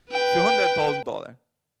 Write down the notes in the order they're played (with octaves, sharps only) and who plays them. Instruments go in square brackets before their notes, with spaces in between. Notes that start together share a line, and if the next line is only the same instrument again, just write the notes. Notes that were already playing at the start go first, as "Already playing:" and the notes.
[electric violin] B4 G5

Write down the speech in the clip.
für 100.000 Dollar.